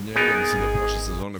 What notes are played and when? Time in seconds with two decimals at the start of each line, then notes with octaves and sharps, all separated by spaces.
0.16 B3 D#4 G#4 A#4
0.56 G#1